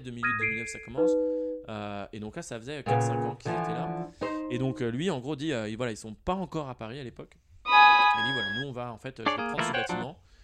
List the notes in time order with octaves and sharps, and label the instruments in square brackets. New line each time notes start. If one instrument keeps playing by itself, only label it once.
[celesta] D#6 F6 G#6 A#6 D#7
A4 G#6 C7 D7 D#7
D#4 B4
[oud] A#2 C#3 B3
D3 E3 F3
D#4 C5
[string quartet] G#5 B5 D#6
G#6
[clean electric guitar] D4 G#4 C#5 D5
A#3 G#4
E3 G3 A3 A#3 E4 F4
C5 C#5 F#5 G5
F3 F#3 D4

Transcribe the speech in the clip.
2008, Mhm. 2009, ça commence. Euh, et donc là, ça faisait 4-5 ans qu'ils étaient là. Et donc, euh, lui, en gros, dit euh, il- voilà, ils sont pas encore à Paris à l'époque. Il dit voilà, nous, on va, en fait, je vais prendre ce bâtiment.